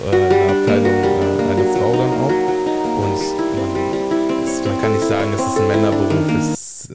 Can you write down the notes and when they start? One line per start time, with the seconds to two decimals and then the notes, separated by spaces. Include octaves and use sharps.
0.12 F#4
0.30 G3
0.48 D4
0.67 A#3
0.85 F#4
1.03 G3
1.21 D4
1.39 A#3
1.57 F#3
1.75 F#3
1.93 D#4
2.12 A#3
2.29 F#3
2.48 F#3
2.66 D#4
2.84 A#3
3.03 G3
3.21 G3
3.39 E4
3.57 C4
3.75 G3
3.93 G3
4.11 E4
4.29 C4
4.47 C#5
4.65 C4
4.83 A4
5.02 E4
5.20 C#5
5.38 C4
5.56 A4
5.74 E4
5.92 D4
6.10 D#3
6.29 A#3